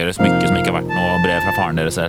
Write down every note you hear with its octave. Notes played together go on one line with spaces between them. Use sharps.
F2 C3 F3 A#3 D#4 F5
A5